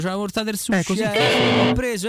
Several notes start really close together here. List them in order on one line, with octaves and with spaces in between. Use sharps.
A4 D5 B4 C5 B3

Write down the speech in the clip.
ci ha portato il sushi. Eh, eh, funziona, Ho eh. preso,